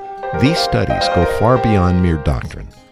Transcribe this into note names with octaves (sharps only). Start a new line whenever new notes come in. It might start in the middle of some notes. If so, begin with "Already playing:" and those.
Already playing: G4
G4 C5
A#4
G4 C5
C5 F5
D#5 G5
C5 F5
C5 F5
A#4
G4 C5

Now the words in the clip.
These studies go far beyond mere doctrine